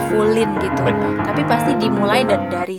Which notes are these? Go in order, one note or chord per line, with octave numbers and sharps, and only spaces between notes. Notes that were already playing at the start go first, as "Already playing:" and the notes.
Already playing: C#2 C#3 A#3
F3
C#2
D#2
F1
C#3
G#3
G#2
A#1
D#3
A#3
F3
C3
G#3
C4
G2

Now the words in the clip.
fullin gitu. Benar. Tapi pasti dimulai da- dari